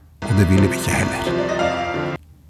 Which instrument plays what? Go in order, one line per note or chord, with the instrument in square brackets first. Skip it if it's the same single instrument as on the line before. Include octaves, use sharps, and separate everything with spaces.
[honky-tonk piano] C2
C3 F3
C2
C3 F3
D5
D#5
F2 F5
D3 F3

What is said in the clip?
og det ville vi ikke heller.